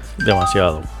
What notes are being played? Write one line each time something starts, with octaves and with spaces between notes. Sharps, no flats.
G6
G5
D#6